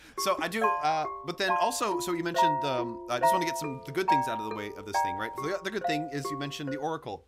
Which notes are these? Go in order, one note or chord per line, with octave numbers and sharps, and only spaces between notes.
G4
D5 F5 A5 C6
G4
D5 F5 A5 C6
F4
C5 E5 A#5
F4
C5 E5 A#5
A4
D5 G5 A#5
A4
D5 G5 A#5
G4
C5 F5
G4
C5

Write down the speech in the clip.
So I do, uh, but then also, so you mentioned. Um, I just want to get some the good things out of the way of this thing, right? So the, the good thing is you mentioned the Oracle.